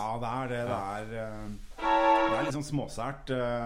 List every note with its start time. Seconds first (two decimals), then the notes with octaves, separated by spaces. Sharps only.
1.79 E4 A#4 C#5 G5 A5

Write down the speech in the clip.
Ja, det er det. Det er, det er litt sånn småsært